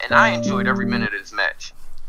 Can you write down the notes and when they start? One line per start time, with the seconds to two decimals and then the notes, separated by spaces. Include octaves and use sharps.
0.10 A#2 D5
0.46 G3
0.82 A#2